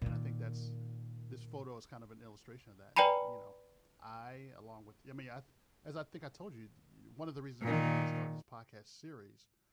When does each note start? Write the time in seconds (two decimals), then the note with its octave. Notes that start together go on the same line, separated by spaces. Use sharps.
0.02 A#2 D#3
2.96 B4 D5 G5 G#5 A#5 B5
7.62 A#2 D#3